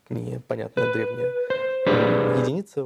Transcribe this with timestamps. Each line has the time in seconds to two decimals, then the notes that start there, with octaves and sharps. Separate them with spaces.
0.77 B4
1.50 C5
1.86 D4 G4 G#4 B4 C5 D5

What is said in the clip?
непонятная древняя единица.